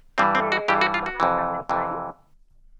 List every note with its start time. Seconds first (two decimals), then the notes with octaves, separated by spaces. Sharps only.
0.18 G2 E3 G3 C4
0.35 C4
0.52 F#4
0.68 G2 E3 G3 G4
0.81 F#4
0.94 F4
1.06 F#4
1.20 F2 C3 E3
1.69 F2 C3 E3